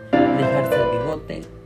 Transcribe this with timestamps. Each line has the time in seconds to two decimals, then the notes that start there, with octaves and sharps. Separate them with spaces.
0.13 C3 E3 G3 D5 F5
0.42 C5 E5
0.72 B4 D5